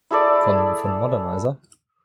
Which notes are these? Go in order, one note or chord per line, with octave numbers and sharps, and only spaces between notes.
E4 G#4 A4 D5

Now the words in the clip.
Von, von Modernizer?